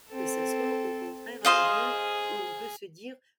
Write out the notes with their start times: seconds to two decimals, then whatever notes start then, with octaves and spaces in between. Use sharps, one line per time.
0.10 C4 A4
1.45 G#4 C5 D#5 F5